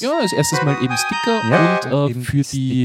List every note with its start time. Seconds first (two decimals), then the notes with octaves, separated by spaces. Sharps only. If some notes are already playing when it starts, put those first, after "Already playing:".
0.11 A#5
0.53 F#4 B4 C5 B5
0.67 F#4 D#6
0.90 G5 G#5 D#6
1.12 A#5 D#6 G6
1.51 G4 C5 D#5 F#5 G#5